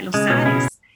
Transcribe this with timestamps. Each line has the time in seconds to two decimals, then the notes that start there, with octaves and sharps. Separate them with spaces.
0.14 C#3 G#3
0.30 B2 C#4
0.46 C#3 E4